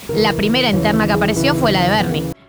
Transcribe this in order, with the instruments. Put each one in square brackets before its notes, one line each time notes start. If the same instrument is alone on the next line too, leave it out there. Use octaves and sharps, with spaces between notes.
[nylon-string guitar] D#2 C#3 E3 A#4
D#2 C#3 E3 C#5
G#4
D#2 C#3 E3 E4
D#4
C#4
D#2 C#3 E3 B3
A#3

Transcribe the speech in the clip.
La primera interna que apareció fue la de Bernie.